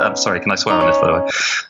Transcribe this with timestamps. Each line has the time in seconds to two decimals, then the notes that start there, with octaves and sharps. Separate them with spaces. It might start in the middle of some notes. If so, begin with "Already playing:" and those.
Already playing: B3 C#4 D#4
0.70 D#4
0.81 C#4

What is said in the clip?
I'm sorry. Can I swear on this, by the way?